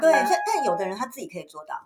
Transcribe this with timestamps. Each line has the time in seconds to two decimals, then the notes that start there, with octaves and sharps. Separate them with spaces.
0.13 G#5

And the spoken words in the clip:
对，但有的人他自己可以做到。